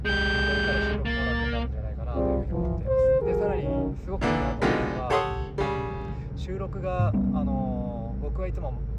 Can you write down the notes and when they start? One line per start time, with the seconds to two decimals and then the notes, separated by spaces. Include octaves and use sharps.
0.05 G#3 G4 G6
1.06 A#3 A6
2.14 G3 C4 F4 G#4 D5
2.50 E3 F3
2.87 C5
3.22 F#3 G4 G#4 A#4
3.63 F#2 D#3 C#4
4.21 A#2 D3 E3
4.62 B2 D3 D#3 F3 G#3
5.10 G4 A4 C#5 F#5 C6 D#6
5.58 C#3 G3
6.99 G#2
7.13 F#3 G3 B3 C#4